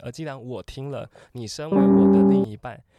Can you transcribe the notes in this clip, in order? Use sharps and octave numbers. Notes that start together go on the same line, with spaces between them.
G3 C#4